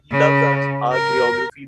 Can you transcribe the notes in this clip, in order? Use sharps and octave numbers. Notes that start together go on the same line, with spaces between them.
C#3
A#4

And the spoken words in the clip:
He loves our our choreography.